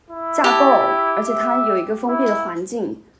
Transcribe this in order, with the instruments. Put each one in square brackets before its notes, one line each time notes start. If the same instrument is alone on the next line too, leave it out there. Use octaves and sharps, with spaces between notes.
[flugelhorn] E4
[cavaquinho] G4 A5
[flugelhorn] E5
E4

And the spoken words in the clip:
架构，而且它有一个封闭的环境，